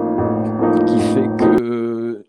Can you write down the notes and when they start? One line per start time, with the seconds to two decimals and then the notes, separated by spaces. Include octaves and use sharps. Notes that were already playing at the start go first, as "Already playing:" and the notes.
Already playing: A1 A2 F3 A#3 D#4
0.18 A1
0.59 A2 F3 A#3 D#4
0.99 A1
1.40 A2 F3 A#3 D#4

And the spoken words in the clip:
qui fait que